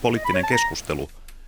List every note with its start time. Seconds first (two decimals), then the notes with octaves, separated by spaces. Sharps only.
0.16 D#5
0.25 B5
0.34 C#5
0.43 A5
0.53 A#5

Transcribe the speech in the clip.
poliittinen keskustelu